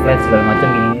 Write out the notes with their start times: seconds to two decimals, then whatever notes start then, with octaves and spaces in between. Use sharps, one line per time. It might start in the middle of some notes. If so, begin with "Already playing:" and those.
Already playing: A2 G3 C4 E4 G4
0.53 F3 C4 F4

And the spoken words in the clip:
flat segala macam gini